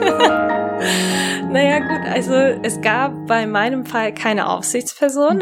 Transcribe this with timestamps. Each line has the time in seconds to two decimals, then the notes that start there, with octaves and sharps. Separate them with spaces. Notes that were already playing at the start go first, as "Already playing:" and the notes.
Already playing: G#2 A#4 A#5
0.08 D#5 D#6
0.18 G#2
0.29 F5 F6
0.49 G#2 A#5 A#6
0.80 F#3
1.11 C#3 G#5 G#6
1.42 F2
1.73 F2 A#6
1.81 G#6
1.89 A#5 A#6
2.04 F#3
2.35 G#2
2.65 D#3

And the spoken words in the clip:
naja, gut, also es gab bei meinem Fall keine Aufsichtsperson, hm.